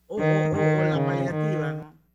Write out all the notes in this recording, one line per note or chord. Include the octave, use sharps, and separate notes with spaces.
D#3
D#3
C#3
D#3